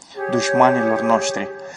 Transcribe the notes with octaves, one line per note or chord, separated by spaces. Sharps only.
G4 G#4 C#5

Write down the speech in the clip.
dușmanilor noștri.